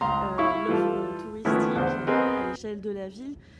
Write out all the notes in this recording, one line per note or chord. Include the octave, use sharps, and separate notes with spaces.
C#2 F5 A#5 C6
E4 F5 C#6
E3 G3 F4 A4
D#3 F3 A3 B3 C#4 E4
E2 D3 C5
B3 C4 G#4 A#4 D#5